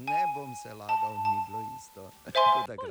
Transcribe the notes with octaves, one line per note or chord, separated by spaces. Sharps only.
G#5
A5
A5
C5 E5 G#5 C6